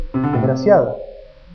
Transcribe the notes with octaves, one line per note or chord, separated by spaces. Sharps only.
C3
D3
A2
C3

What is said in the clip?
desgraciada,